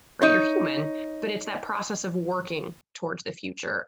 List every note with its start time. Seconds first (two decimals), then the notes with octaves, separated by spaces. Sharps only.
0.22 D#4 C#5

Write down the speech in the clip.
right? You're human. But it's that process of working towards the future.